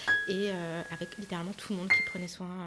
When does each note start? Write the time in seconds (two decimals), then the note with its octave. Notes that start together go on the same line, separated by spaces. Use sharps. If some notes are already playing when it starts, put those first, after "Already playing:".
0.08 G#6
1.90 C7